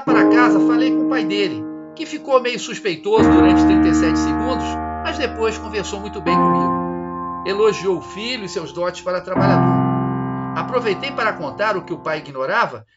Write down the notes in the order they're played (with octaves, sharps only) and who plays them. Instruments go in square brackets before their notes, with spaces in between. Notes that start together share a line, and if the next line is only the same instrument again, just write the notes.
[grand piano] D#3 A#3 D#4 G#4 C5
D#2 D#3 A#3
F3 C4 F4
C2 C3 F3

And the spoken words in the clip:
para casa falei com o pai dele, que ficou meio suspeitoso durante 37 segundos, mas depois conversou muito bem comigo elogiou o filho e seus dotes para trabalhador. Aproveitei para contar o que o pai ignorava,